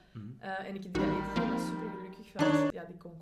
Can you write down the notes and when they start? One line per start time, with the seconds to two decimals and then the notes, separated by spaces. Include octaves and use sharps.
0.95 A1 D#3 G3 F#4
1.36 F3 A#3 C4
2.39 D#3 D4 D#4 C#5 F#6